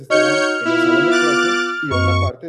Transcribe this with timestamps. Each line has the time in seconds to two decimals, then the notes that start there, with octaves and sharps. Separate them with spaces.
0.10 D#4 F#4 C#5 D#5 F6 G6 C#7
0.65 B3 E4 F4
1.11 D6 F#6 A6
1.91 F#2 A#3 C4 D#5 C#6